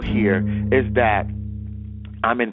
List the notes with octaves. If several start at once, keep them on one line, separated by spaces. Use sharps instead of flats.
D2 G#2